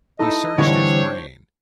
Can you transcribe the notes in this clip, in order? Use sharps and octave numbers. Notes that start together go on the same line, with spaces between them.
D#4 E4 A4 D#5
D3 E3 G3 C4 D4 C#5
C5